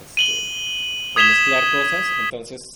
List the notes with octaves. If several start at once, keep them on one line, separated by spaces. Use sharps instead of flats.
D#7 F#7 G7
D#6 G#6 B6 E7 F7 G7